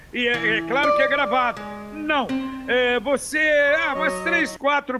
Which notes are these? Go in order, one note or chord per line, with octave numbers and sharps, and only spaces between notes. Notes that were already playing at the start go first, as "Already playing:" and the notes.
E3
D5
G#3
C4
C#5
F#3 D#5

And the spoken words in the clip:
E é, é claro que é gravado. Não. É, você, ah, umas três, quatro